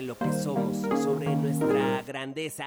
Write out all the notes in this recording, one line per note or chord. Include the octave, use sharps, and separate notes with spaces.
D#3 G3 A#3 C5
D#3 G3 A#3
A#4
D#3 A#3 C#4 G#4
D#3 A#3 C#4
A#2 G3 C4 D#4 A#4
G#4
A#4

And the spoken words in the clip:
lo que somos, sobre nuestra grandeza,